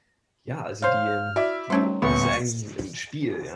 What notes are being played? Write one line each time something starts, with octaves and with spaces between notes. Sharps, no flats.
C5 C#5 F5 F6 G6
E4 F#4 D5 E5
D#3 F#3 G3 A3 C4 C#4
D#1 D2 B3 C#6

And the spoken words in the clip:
Ja, also die, die, das ist eigentlich ein Spiel, ja.